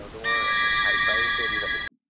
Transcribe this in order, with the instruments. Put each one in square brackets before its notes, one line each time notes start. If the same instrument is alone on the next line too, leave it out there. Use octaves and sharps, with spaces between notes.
[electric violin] D6 A#6 [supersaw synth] G#6 B6